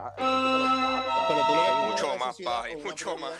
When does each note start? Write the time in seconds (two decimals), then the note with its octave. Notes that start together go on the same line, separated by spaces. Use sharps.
0.18 C4 E6
1.08 E5 A#5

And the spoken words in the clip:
hay gente que los gasta. Pero tú lo ves mucho más, pa, mucho más.